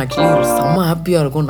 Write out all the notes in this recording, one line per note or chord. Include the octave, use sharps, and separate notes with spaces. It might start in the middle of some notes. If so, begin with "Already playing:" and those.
D5
G3 A#3 D4 F4 C5